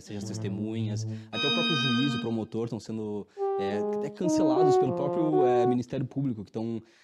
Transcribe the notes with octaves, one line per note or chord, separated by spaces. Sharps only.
A2
A#3 D#6 G6
G4
G#3
D#4
F#4
F3
F#4